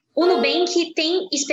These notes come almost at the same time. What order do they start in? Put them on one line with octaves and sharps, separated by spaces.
A#4 F5 G#4